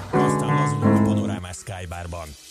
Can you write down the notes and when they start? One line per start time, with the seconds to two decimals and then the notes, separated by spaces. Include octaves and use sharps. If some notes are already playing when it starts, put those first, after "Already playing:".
0.13 D3 G#3 C#4 F#4 B4
0.48 D3
0.82 G#2 A3 C4 E4